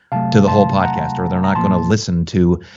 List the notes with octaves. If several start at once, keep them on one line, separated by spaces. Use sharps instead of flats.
C3 F#3 A3 F5 A5
A5 C6
F#5 A#5
A#5
A#2 F3 A#3 A5 C6